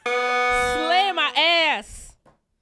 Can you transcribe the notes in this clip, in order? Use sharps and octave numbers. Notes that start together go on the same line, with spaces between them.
B3